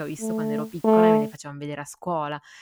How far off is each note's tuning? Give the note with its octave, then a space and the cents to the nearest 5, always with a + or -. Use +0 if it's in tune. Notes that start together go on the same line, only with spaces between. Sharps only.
A3 +0
A3 -10